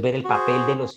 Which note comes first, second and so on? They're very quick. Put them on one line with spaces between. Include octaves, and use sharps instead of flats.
F#4 G#4 C5